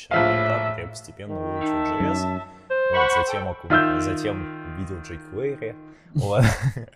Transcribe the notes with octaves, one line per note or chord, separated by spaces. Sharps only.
A#1 A2 F3 E5 F5
D#3
D#4 E5 A5
F#2
C5
F#5 B5 C#6
A4 G5
D#3 F4 E5 E6 G6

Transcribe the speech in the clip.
шаги, вот так вот я постепенно выучил JS, вот, затем, затем увидел jQuery, вот,